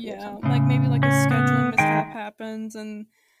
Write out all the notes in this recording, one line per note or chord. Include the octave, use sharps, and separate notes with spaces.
A2 C#3
C#4
B3
D#3 G#3 G5